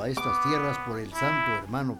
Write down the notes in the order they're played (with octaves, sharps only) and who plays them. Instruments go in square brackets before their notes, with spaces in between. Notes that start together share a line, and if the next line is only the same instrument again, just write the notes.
[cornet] B3 [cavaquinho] D6
[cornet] E4